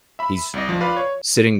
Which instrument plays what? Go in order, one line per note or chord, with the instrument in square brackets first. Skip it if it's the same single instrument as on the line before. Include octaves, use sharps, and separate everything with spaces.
[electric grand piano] E5 B5
C2 D5 D#5
D2 F3
F4 B4 D5 F5
C#5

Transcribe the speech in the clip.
he's sitting